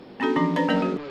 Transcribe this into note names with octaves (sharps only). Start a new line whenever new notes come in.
B3 C#4 D4 F#4 A4
E3 F3 C#4 D4
C#4 D4 B4 C5 D5 A#5
F#3 A#3 C#4 A#4 D5
F#4